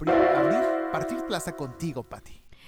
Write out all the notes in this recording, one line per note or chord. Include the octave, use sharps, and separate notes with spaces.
E4 F#4 C5 D5 F5